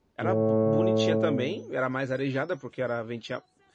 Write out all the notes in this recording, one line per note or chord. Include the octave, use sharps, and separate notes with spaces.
A2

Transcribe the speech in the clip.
Era bonitinha também, era mais arejada, porque era ventia...